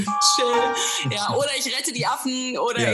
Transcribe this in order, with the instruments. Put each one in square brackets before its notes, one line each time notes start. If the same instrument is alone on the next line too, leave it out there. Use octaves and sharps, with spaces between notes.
[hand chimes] G#5 C#6 D6
[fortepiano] A#4 G5